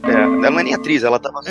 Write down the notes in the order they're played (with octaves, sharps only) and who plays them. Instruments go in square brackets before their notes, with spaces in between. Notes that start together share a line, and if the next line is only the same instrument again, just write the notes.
[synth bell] A#3 C4 A4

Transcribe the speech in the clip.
É, ela não é nem atriz, ela tava só.